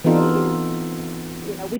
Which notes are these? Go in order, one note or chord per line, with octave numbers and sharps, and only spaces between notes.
E3 B3 C4 D#4 F4 A4